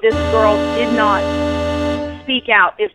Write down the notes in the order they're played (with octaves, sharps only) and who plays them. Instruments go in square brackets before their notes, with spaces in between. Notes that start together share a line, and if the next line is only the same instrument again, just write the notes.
[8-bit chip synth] E2 D4 D5